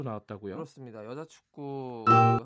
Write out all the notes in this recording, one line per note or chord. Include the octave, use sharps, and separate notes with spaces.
A#2 G4 E6